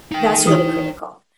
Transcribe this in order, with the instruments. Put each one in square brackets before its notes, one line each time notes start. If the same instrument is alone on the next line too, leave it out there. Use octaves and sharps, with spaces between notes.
[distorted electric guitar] D#4 G5
[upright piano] E3 D#6